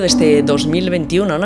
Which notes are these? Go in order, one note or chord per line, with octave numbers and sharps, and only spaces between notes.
G#2 B3 C#4 D4